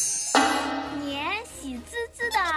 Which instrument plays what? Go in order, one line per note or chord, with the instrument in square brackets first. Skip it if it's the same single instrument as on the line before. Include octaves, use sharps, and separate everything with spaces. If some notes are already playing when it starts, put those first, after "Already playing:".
[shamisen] C4 C#4 D#4